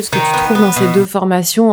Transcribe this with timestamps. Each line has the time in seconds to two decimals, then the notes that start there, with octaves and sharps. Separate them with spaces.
0.13 D#3
0.34 B3
0.55 B3
0.76 B2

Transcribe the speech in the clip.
ce que tu trouves dans ces deux formations,